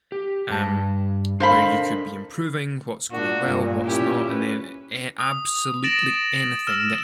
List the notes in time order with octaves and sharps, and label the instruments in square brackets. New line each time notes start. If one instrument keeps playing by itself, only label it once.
[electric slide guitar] G4
G2 A5
[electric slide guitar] D4 A4 A#4 [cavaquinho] C5 F5 B5
[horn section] A#2 [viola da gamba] D4 F#4
[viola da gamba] G2 G#3
C#4 E4 G4
C#4 B4
[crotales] D#6
A6 A#6 D7 E7 F#7
E6 F6 E7